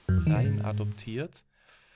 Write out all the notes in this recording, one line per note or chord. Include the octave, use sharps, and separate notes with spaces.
F#2
E2
D#3
B2
G#2